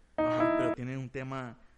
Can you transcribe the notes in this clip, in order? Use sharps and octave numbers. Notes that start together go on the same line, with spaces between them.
D#4
E4